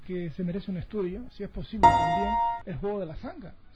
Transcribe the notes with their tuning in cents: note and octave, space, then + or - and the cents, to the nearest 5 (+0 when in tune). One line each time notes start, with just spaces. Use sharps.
F5 +0 A#5 +0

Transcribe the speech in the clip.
que se merece un estudio, si es posible también, el juego de la zanga, o